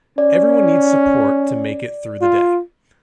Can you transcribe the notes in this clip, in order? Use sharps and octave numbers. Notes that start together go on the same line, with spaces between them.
C#4 D5
F4